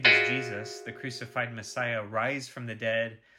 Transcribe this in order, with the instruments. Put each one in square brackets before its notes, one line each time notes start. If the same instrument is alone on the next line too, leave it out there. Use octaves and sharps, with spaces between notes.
[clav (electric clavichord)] F4 F#4 G#4 B4 D5 D#5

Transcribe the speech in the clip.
does Jesus, the crucified Messiah, rise from the dead